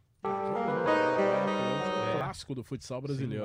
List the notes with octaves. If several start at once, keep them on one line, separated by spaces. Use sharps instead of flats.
G3 G4 A4
A#3 G#4 A#4
B4
C5
D#4 B4 C#5
G3
D#4
F#3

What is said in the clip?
Aí jogão, né? Jaraguá e Atlântico é, é clássico do futsal brasileiro.